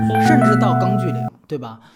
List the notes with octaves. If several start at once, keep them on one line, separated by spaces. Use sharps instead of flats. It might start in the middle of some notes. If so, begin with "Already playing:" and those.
Already playing: A2 G5
A3
G5
B2 F#5
B2 E5